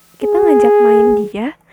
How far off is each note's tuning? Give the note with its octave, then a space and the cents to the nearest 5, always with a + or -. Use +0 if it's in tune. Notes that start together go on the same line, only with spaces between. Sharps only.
G#4 -5